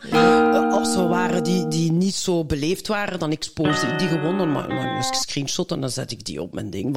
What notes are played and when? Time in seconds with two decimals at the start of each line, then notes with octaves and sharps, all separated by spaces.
0.12 A#3 D#4 A#4 G5 D#6 F6
3.65 F#3 D4 D#5
4.71 C4